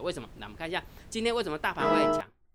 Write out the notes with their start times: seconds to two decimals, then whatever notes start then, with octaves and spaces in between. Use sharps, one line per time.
1.80 D#3 G#3 A#3 E5 B5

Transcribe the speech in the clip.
为什么？那我们看一下今天为什么大盘会很强。